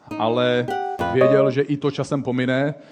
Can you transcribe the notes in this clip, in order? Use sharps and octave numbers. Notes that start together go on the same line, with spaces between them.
D#4
G4 F#5
F2 B4
G#3 C#5 D#5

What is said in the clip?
ale věděl, že i to časem pomine,